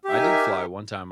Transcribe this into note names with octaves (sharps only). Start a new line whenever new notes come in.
D#4 G4 A#4 E5 G#5